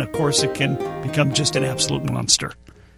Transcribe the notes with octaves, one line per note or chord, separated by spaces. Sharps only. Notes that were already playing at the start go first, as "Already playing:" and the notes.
Already playing: D#4
F4 A#4
C4 D#4 G4
D#4
F4
G4
D#3 F4
D#4
D#3 F4
G4 C5
D#4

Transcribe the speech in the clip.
of course, it can become just an absolute monster.